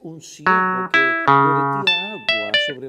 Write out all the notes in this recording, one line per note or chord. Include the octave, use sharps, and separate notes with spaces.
F#3
E4
C#3
A5
E5
D5